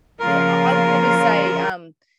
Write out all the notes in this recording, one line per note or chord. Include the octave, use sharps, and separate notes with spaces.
C#3 F3 A#3 F4 A#4